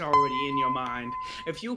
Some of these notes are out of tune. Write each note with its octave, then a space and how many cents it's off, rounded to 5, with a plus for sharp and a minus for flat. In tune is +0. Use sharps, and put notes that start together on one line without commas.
C6 -45